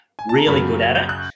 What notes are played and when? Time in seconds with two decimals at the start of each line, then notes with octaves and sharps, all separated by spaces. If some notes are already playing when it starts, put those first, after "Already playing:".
0.19 G#5
0.29 A5
0.38 A#5
0.48 F#2 C#3 F#3 B5
0.82 G#6
0.95 G6
1.09 F#6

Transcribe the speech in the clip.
really good at it,